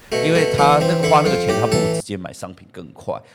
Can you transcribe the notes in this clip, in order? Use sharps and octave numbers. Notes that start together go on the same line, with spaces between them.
B2 A3
B2 A3
E3 A3
E3 C4
D3 E4
F2 F4
A2 G4
E3 A4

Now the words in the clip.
因为他那个花那个钱，他不如直接买商品更快。